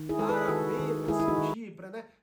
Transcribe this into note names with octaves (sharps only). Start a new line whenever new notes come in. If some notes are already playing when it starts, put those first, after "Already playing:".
Already playing: D#3
E4 G#4
G#3 A4
G#4 B4
D#3 F#4 A4
D#3
G#3 E4 G#4
E4
D#4 F#4
D#3